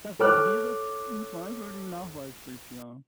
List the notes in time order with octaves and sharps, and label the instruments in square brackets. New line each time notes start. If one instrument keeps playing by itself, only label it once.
[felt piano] A4 C#5 D6 F6 F#6